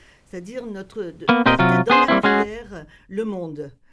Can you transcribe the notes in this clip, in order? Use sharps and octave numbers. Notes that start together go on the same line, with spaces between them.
A#3 B3
A#2 C4 G4 A#4 D#5
C3 F#3 F4
B3 G#4 C5
G3 A#3 C4 E4
G#3 C#4 F#4 G#4